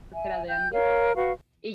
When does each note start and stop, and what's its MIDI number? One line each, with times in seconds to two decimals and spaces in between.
0.13 0.42 76
0.13 0.42 80
0.49 0.70 79
0.49 0.70 91
0.72 1.14 70
0.72 1.14 73
0.72 1.14 77
1.15 1.32 66
1.15 1.32 71
1.15 1.32 77
1.15 1.32 85